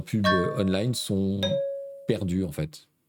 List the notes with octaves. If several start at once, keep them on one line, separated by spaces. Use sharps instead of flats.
D#5 C#6 G6 A6
C#5